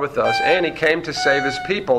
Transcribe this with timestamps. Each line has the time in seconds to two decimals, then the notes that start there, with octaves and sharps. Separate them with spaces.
0.25 G5
1.16 F#5